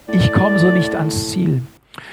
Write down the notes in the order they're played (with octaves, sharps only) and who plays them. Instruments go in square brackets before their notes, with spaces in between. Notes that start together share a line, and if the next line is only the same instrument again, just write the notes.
[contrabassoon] A2 [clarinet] D5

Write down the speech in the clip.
ich komme so nicht ans Ziel.